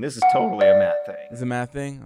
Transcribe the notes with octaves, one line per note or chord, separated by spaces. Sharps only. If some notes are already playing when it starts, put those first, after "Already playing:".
F#5
D5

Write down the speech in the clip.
This is totally a Matt thing. Is a math thing?